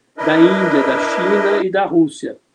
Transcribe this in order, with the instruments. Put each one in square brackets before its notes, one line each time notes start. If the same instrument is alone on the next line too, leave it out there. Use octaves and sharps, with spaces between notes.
[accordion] D4 E4 A#4 B4 D#5